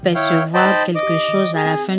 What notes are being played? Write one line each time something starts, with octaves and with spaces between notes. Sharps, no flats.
E4 C#5 F5 G5
C5 D#5 G5 A5 B5
D#5 D6
G#4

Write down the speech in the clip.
percevoir quelque chose à la fin